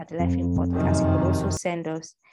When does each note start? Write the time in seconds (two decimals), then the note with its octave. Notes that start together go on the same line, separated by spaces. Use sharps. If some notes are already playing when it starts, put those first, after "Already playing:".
0.20 F2
0.73 F#2 C3 D#3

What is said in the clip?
at the Life-ing Podcast. You could also send us